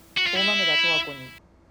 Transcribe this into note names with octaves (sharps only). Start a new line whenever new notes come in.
F#4
F4
E4